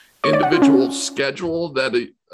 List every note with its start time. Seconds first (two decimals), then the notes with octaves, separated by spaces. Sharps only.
0.24 C#5
0.33 D5
0.43 F#5
0.52 F4
0.62 C#4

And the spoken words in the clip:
individual schedule that an